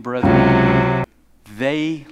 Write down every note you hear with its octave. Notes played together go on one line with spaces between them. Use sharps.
C#2 C3 F#3